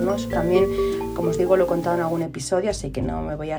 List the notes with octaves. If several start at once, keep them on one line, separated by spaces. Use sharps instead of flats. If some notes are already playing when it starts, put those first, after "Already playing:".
Already playing: A#3 C5
C6
D5
G4
G4
A5
A4
D4
D4
D5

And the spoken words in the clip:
¿no? Eso también, como os digo, lo he contado en algún episodio, así que no me voy a